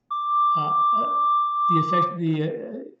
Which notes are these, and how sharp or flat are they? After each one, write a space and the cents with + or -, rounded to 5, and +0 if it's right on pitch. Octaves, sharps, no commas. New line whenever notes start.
D6 +5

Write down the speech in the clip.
uh, uh, the effect, the,